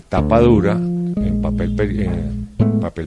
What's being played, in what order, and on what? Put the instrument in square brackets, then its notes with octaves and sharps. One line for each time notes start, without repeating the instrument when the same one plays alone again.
[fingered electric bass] D2
F3
A#1 G#3
A2 G#3 A3 B3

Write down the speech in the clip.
tapa dura, en papel, papel